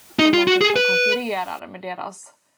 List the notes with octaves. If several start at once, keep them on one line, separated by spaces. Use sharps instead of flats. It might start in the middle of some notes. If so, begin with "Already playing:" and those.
D#4
F4
F#4
G#4
B4